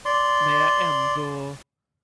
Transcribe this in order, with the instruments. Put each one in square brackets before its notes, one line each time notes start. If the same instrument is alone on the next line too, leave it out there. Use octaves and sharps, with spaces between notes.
[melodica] D5 C6